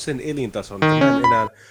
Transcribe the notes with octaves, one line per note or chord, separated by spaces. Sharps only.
D#3
C#4
B5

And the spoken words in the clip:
sen elintason, että mä en enää